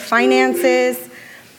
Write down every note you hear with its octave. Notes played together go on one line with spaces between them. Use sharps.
G4
F4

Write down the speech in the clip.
finances,